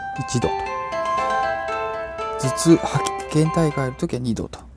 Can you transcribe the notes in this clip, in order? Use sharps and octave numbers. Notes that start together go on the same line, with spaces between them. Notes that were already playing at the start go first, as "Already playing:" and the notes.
Already playing: G5
C5
G4 A5
C5
E4 C6
C6
A4 C5 G5
G5
E4
A4 C5
E4
A4 D5
E4 C6
D6
A4 D5
D6
G4 C6
C5
G4 C6
C5 C6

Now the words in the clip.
1度と。頭痛、吐き気、倦怠があるときは2度と。